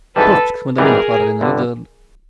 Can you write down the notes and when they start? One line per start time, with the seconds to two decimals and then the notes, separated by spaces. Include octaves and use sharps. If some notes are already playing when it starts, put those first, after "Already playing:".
0.16 G#1 G#2 E3 G3 A4 B4
0.78 G#1 G#2 E3 G3 G#4 A#4
1.41 G1 G2 D3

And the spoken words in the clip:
просто искахме да мине това нали, да,